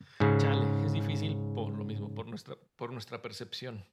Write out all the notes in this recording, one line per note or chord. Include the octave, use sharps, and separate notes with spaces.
G#2 C#3